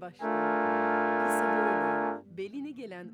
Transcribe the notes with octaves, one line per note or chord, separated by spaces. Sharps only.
A3 D4 F4 A#4 G#5